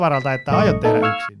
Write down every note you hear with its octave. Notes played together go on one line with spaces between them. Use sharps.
B6
A#1 G2 A3 D#5 C#6
A3 B3 D#4 A4
F5 C#6 E6 F6 G#6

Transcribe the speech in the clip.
varalta, että aiot tehdä yksin,